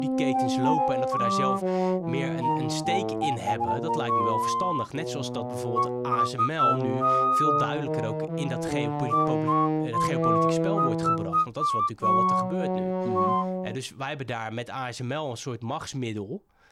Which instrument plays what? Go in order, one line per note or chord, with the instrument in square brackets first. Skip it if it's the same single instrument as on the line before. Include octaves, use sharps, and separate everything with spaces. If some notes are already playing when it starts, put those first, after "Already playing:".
Already playing: [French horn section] C4
[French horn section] C4 [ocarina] G5
[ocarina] A5
[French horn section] C4 [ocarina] G#5
[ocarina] C#6
[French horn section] G3 [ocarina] D6
[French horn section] F#3
E3
[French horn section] D#3 [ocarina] A#5
[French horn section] A2 [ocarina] G5
[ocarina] G5
[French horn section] A#2 [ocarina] G#5
[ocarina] G#5
G#5
A5
A#5
C#6
C6
B5
C6
[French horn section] B2
[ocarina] C#6
D#6
D6
D#6
[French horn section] C3 [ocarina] E6
[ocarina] D#6
[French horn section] D3
D#3
E3
D3
[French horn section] D#3 [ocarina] D6
[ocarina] C6
C#6
[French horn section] E3 [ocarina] C6
[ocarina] D6
C#6
D#6
E6
D#6
D6
C#6
D6
[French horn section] F#3 [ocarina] C#6
[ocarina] C#6
C6